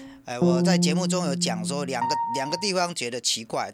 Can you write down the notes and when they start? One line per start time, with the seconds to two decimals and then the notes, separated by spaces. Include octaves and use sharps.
0.42 F3
2.02 A#5